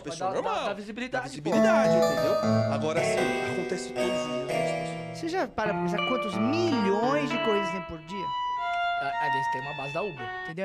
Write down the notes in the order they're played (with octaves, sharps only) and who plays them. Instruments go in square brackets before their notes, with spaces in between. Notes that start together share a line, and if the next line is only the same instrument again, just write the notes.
[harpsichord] A3
E3
D5
D#4
A2
D3 D#3 F#3 A3
B3 F#4 G4 C5
B2 D#4 C#5
E3 A#3 D5
[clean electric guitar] F3
D5
A2
A#3
D3
E4
[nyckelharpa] B5
F5
A#5
A5
F#4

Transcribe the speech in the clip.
pessoa dar- normal. dá- dá visibilidade, Dá visibilidade, entendeu? Agora, assim, acontece todos os dias uma situação ruim. Você já para pra pensar quantos milhões de coisas tem por dia? A, a gente tem uma base da Uber. Entendeu?